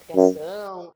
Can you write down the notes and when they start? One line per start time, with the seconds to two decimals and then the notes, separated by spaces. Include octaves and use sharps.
0.16 F#2